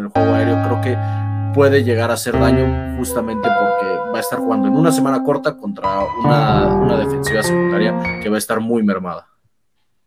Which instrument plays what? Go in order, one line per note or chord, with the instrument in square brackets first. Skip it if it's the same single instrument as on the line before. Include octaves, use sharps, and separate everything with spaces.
[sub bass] G#2 [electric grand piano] C#4 D#5 G5
[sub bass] D#2 [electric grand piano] C3
[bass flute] B4
[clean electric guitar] F5
[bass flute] C4
[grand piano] B5
B5
D3
D#1
C#3
A#6
F3
A#3
C#7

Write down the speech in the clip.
el juego aéreo, creo que puede llegar a hacer daño justamente porque va a estar jugando en una semana corta contra una, una defensiva secundaria que va a estar muy mermada.